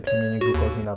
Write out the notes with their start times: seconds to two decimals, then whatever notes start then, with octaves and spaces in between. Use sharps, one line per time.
0.07 C#5
0.41 F#4
0.54 D#2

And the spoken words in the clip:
přeměně glukózy na